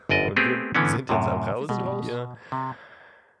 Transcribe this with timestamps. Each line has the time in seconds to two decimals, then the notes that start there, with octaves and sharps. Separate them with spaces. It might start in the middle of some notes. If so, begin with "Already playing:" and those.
0.09 G1 F#2 D5 D#5
0.36 A3 B3 C4 G4 G#4
0.75 D3 E3 B3 C#4
1.09 F#2 A2 C3
1.69 B2
2.52 C3